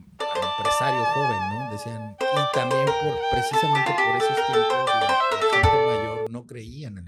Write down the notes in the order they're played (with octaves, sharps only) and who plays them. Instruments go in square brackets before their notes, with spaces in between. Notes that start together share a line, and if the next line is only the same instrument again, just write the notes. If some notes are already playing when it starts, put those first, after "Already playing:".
[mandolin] D5 [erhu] A5
[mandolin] C5
D5
D5
[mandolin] C5 [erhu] G5
[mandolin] D5
[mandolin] C5 [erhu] G5
[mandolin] C5
[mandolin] A#4 [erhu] G5
[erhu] G5
[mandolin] A4 [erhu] A5
[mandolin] G4
F4
G4
[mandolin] A4 [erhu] G5
[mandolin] A#4
A4
C5
[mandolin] D5 [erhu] G5
[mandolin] D5
C5
[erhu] E5
[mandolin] A#4
A4
[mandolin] G4 [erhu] D5
[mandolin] A4